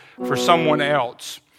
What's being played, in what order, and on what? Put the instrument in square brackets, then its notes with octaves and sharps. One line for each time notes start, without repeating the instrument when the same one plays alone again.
[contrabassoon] F#3 [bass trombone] B3